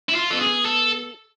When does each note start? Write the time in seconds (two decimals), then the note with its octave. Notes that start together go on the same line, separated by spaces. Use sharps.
0.09 E4
0.14 F4
0.31 A4
0.40 G#4
0.65 A4